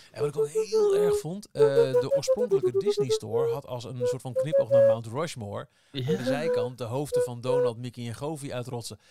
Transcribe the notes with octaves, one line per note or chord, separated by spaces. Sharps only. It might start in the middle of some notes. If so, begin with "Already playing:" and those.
A4
A4
A4
A4
G#4
G4
G#4
A4
A#4
B4
C#5
C5
B4
G4
F#4
G4
G#4
G#4
A4
A#4
B4
C5
C#5
C#5
A#4
C5
B4
B4
B4